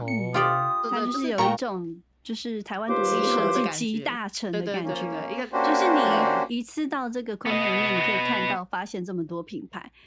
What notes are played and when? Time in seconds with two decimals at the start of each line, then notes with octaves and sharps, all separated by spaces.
0.08 C#7
0.34 F4 G4 D5 D#6
1.38 A#2 G5 A#5 C#6
2.88 D#2 F4 G4 B4 C5 D6
4.84 A#3 C#4
5.53 A#3 C#4 D4 F#4 G4 C5
7.46 B3 D#5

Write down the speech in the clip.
哦，对对，就是有一种。就是台湾独立设计集大成的感觉，对对对对，一个就是你一次到这个空间里面，你可以看到、发现这么多品牌。